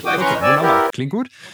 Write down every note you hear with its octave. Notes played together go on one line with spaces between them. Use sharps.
G2 F#4 G5 D6 D#6
E3 C#4 B4 A#5 C6 C#6
C4 D5 G#5 E6
B3 E4 G4 A#4